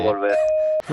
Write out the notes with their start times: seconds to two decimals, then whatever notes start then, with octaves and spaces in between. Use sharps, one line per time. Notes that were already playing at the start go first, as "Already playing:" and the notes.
Already playing: F5
0.30 D#5